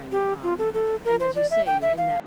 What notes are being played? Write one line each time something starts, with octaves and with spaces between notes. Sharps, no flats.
G4
F4
A4
A4
A#4
C5
D5
E5
G5
E5
F5